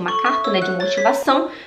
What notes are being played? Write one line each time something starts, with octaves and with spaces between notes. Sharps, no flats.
A4 C#6
E5 C#6
C#5 E6
F#5 F#6
C#5 A6
C#5 B6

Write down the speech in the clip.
uma carta, né, de motivação,